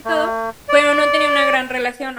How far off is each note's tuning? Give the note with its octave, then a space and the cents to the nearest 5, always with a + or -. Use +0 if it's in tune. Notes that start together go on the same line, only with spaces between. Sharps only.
A3 +45
D5 -15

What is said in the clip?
todo, pero no tenía una gran relación